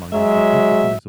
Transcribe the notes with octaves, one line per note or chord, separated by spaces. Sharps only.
F#3 G#3 E5